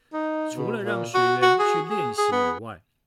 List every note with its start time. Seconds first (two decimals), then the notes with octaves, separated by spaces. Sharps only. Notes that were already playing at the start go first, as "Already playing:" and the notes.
0.13 D#4
0.53 B2
0.82 A#2
1.14 F#4
1.42 F#4
1.59 G#4
1.90 G#4
2.18 G#4
2.32 B3